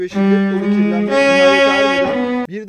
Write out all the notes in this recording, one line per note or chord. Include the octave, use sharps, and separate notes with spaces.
G3
G#3
C#4
B3